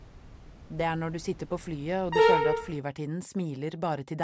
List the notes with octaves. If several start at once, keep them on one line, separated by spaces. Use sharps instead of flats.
A4 A#4 A#5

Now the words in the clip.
Det er når du sitter på flyet og du føler at flyvertinnen smiler bare til